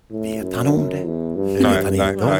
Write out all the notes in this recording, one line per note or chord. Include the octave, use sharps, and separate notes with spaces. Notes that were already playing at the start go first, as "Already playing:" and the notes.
A2
F#2
E2
G2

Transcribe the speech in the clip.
vet han om det? Eller Nej, vet han nej, inte nej.